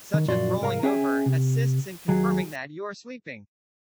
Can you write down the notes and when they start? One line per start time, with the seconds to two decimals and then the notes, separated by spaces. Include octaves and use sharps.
0.14 D#3
0.28 F#2 A#2 F3 F#4 D5 C6
0.61 C2 G#2 A#4 F5 A#5
0.83 C#4 G#4 E5 G5 G#5
1.26 C3
2.08 D#2 F#3 G#4